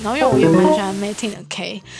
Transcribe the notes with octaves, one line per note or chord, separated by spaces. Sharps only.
C4
C3
E3
F#3
D#4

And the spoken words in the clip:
然后因为我也蛮喜欢 Mating 的 K，